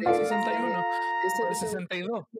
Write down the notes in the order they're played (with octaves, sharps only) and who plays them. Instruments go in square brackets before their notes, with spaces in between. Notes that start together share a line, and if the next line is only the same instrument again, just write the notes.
[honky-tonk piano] F4 A4 [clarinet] D5
[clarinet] A#5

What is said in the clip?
del 61 o del 62.